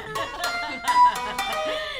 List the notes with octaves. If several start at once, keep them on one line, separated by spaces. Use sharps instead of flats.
C#5
F5
B5
B3
G4
D#5